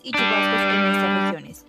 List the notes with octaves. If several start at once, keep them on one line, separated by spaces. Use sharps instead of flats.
G3 D4